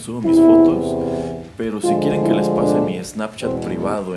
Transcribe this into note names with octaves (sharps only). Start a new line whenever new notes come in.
E2 C3 E3 E4
D2 D3 F3 G#3 F4
E4
D4
E2 B2 G#3 C4